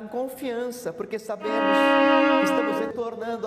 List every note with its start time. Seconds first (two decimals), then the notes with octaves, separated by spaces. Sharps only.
1.46 C#4 D#4